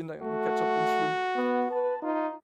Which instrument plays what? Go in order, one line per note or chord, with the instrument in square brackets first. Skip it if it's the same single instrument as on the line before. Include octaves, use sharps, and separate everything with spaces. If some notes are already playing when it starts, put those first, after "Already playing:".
[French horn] A3 [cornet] F#4
[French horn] B3
[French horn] B4 [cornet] A5
[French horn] D#4 [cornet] F4